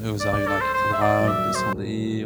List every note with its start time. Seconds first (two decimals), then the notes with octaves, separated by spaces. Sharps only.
0.20 D5
0.34 D5
0.47 A4
0.61 C5
0.74 C5
0.93 E5
1.02 D5
1.28 E5
1.55 C5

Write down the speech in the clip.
Eux, vous arrivez dans la cathédrale, vous descendez.